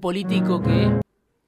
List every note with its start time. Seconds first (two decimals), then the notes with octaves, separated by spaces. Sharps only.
0.24 A#2 D#3 F#3
0.62 E2 A#2 C#3 E3 G#3 C4